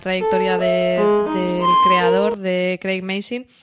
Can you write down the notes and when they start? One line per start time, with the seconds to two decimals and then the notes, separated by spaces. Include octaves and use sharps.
0.20 A4
0.61 E5
0.97 G#3
1.28 D#4
1.61 C6
2.03 A#4